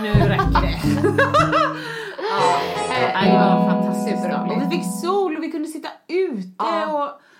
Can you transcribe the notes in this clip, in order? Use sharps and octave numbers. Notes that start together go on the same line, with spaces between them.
A2 C3 E3 G3
G#1 E2 C#3
G#2 D3
D#3
C#3 C4 B4
F2
F2 G#4
B2 F#3
F3 F#3 G#3 B3